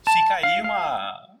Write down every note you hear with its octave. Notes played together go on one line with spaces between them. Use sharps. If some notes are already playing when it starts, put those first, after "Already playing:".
A5
F5
F5